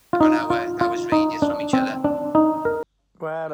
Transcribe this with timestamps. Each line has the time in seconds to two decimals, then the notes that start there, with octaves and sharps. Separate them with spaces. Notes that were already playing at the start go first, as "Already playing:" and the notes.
0.13 F4
0.21 D#4
0.50 F4
0.81 F4
1.12 D#4
1.42 D4
1.73 C4
2.04 D4
2.35 D#4
2.65 A#4